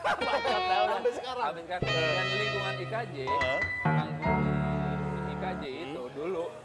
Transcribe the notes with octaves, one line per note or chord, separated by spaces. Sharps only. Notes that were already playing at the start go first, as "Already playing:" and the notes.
A#4
F#4
C3 D#5 E5
B5
B6
B6
D#2
D2 F#3 E5 A#5 C7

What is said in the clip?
bacot dah udah Sampai sekarang? Sampai sekarang. Eh. dan lingkungan IKJ Heeh. manggung di IKJ itu dulu